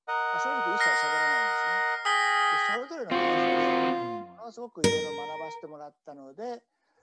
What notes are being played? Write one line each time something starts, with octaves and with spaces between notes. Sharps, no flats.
A#4 D#5 F#5
F6 A#6 C7
G#4 G5 G#5 D#6 B6 G7
C4 F4 F#4
A#4